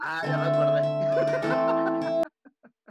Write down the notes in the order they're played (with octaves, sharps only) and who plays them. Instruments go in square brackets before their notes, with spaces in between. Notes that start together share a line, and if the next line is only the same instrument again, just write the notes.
[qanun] D3 A3 C4 A4
E5
E5
E5
D5
A#4
E3 A3 C4 A4
E4